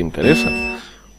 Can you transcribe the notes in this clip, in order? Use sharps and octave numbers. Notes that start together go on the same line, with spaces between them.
A#3 F#4 D5 E7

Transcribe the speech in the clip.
interesa.